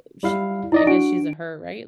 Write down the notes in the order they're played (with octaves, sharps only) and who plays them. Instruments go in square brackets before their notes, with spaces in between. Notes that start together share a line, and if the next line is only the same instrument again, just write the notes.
[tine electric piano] G3 E4 F5
[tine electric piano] D#4 D5 D#5 [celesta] E4
[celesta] D4 D7 [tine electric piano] F#4